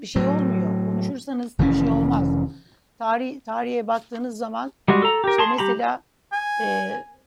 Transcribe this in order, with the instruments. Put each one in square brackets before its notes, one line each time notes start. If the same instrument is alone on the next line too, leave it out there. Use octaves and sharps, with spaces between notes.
[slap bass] A2 F#3
F1 D#3 E3 C#4
[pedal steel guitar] G3 G#3 F#4
A4 A#5
G4 A#4
G#4 A5 C6
G3 G4 A#5 B5
[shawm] G#5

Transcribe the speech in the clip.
Bir şey olmuyor. Konuşursanız bir şey olmaz. Tarih tarihe baktığınız zaman işte mesela e,